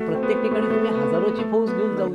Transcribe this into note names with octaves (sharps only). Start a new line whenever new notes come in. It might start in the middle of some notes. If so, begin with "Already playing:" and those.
Already playing: A3 F#4
C4
B3
A3
B3
A3
B3
A3
B3